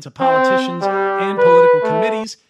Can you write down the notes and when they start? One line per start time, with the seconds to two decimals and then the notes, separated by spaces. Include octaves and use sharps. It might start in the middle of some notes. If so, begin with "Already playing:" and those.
0.20 C4
0.81 G3
1.38 B4
1.83 A3